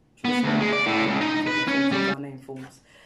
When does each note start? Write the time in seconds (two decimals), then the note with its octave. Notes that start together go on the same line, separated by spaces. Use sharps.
0.25 B3
0.43 D2
0.60 G#3
0.72 D5
0.86 A2
1.06 C#2
1.21 D#4
1.46 B4
1.67 C#4
1.92 G3